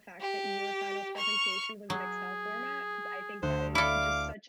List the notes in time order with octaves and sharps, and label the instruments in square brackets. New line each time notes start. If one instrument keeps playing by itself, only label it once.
[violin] G4
C#6 F6
[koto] F#3 [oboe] G#4
[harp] D2 F#6 [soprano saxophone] C5
[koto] E4 A4 [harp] D5 E5 F6 [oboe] F5 [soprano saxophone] D6